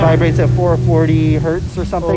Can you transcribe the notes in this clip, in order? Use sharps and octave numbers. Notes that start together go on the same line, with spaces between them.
B2 D3 E3 F#3